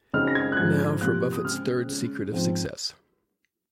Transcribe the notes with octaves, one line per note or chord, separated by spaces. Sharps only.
F#2 C#3 F#3 C4 D#4 F6
A#6
G#6
F#6
G#2 F3 G#3 G#6
G#6
C3 F3 A#3 F4 F#6
D#6
C#3 G#3 C4 F6
C#3 G#3 C#4
G#2 F3 C4